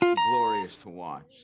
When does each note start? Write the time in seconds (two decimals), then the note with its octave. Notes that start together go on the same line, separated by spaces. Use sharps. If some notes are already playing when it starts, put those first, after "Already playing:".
0.02 F4
0.17 A#5